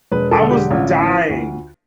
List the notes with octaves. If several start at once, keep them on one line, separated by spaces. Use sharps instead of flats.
E1 B4
A4
D3
G4
A1 F4
E3
D2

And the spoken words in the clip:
I was dying